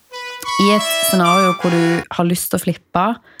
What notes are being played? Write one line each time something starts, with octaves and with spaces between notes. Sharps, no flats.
B4
B5 C#6
E4 D5 E5
G3 A3 D6
F#4 G4 B4 F5 G#5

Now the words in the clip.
i et scenario hvor du har lyst til å flippe,